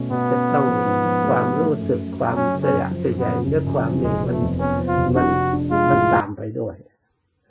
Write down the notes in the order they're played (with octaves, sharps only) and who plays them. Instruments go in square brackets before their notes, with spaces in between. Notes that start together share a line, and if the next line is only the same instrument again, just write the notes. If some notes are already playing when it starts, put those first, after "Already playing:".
Already playing: [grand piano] B2 A3 C#4
[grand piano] B2 [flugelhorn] B3
[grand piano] C#4
C#4
F3
G#2
F3
A3
A3
A3
F#2
F#2
F#3
[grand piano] F#3 [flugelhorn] C#4
[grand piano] C#3
[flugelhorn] C#4
[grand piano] F#2
F3
F#2
[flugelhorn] B3
[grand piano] C#3
F#1
F#2
F3
[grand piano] F1 [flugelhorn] G#3
[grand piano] B3
[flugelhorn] A3
[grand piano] F2
[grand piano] B3 [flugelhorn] C#4
[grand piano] F3
[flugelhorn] F4
[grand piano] F1
[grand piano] D4 [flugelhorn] F#4
[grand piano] D4
D4
[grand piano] G#3 [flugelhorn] F4
[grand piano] A2